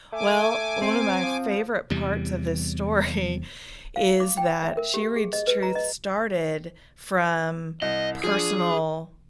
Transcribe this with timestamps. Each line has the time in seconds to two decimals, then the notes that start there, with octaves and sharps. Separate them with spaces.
0.13 A3 G#5 D6
0.82 C4 C5
1.22 F3
1.90 E2 C3 G3
3.96 F5
4.20 D6
4.37 G5
4.63 E5
4.77 A#4
4.94 G4
5.16 G#4
5.33 D#5
5.47 B4
5.63 A#5
5.75 D#5
7.82 C2 D#5
8.24 F3 D4 G#4